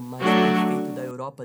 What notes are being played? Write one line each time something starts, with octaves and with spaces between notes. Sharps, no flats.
F#3 A3 D4 F#4